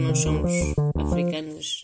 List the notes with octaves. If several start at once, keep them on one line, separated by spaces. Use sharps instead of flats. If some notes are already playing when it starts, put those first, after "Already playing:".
Already playing: C3
D#3
D2
F3
D2
D3
D2
F3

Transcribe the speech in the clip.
nós somos africanos